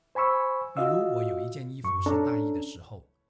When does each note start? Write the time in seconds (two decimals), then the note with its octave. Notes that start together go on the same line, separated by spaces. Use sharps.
0.15 C5 G#5 B5 C#6 E6
0.77 F4 F#4 D#5 F5 E6
1.84 F#2 C#6
2.06 C#4 D4 A4 A#5